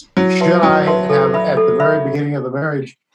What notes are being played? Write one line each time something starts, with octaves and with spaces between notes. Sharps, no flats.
F#3 E4
B4 E5 A5 C6
F#3 E4
B4 E5 A5 C6
A4
E5 B5
A4
E5 B5